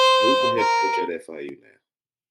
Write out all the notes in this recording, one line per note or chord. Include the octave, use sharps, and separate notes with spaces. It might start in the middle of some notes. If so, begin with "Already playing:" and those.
Already playing: C5
A#4